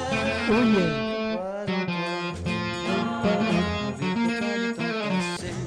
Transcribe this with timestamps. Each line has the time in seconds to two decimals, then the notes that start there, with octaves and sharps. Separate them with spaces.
0.12 A3
0.25 A3
0.38 A#3
0.51 A3
1.68 F#3
1.88 F3
2.46 F3
3.24 F#3
3.41 A3
3.51 G#3
4.02 F#3
4.16 A#3
4.28 A#3
4.41 A#3
4.80 A#3
4.90 A3
5.00 G#3
5.10 F#3
5.19 F3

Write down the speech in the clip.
Oh yeah. Je crois en toi. Mon vieux copain du temps passé.